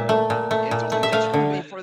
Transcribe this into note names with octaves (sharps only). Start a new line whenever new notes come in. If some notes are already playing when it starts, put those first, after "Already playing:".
Already playing: A#2 E5
A3
A#2
A3
A#2
A3
E5
A3 F5
D3